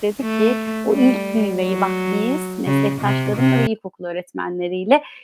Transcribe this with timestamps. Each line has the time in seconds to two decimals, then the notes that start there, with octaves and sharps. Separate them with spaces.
0.22 A3
0.92 G3
1.62 F#3
2.66 C#3
3.01 C3
3.36 C3